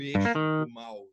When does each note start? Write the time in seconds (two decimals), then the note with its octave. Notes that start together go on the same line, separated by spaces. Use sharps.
0.15 G2
0.25 A#3
0.35 D#3